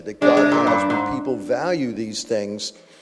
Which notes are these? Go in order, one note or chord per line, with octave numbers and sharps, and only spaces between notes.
G#3 D4
G#3
A#2
G2 D4
G#2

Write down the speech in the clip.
that God has when people value these things